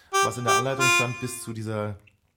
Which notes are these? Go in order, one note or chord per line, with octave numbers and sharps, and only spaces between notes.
G4
G4
F4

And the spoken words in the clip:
was in der Anleitung stand, bis zu dieser